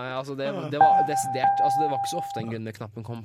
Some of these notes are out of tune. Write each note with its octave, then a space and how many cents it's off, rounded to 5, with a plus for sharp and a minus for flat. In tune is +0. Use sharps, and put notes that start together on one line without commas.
G5 +5
G5 +25